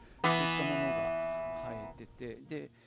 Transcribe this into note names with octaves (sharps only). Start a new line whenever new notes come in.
E3 B3